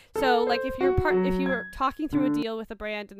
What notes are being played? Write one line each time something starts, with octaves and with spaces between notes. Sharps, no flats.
A4
C5
F#4
F#3
G#6
D3